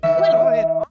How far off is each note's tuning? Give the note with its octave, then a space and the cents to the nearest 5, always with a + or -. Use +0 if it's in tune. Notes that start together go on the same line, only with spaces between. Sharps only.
E3 -45 E5 +0